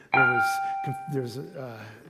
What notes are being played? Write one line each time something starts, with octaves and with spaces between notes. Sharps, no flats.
G5 F6